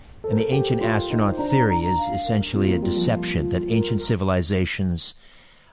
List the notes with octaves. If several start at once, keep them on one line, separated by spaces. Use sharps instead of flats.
A4 C5
A#4
A4
G4 C5
F4 C5
D#4 C5
D4 A#5
A#5
F5
A#4
C4 F4
A#3
G3 F4
F3
F4
F4
A#4
A#4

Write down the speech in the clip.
and the ancient astronaut theory is essentially a deception that ancient civilizations